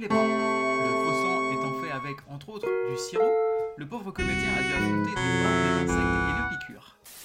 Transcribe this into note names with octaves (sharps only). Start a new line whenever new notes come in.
C3 A3 C#6
F#4 A#4
A4 F5
D#1 C2 D#4 F#4
G#2 F3 B4
F2 B2 D#3 F#3
E5
G#1 C#2 E3 F#5